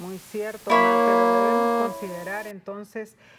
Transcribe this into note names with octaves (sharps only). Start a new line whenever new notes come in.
A#3 E4 C#5 B5